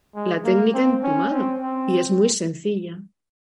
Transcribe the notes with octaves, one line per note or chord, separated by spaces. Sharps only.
G#3
A#3
C4
C#4
C4
C4